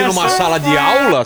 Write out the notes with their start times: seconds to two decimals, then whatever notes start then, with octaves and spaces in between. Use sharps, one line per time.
0.23 F#4
0.64 C#4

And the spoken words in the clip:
essa... numa sala de aula,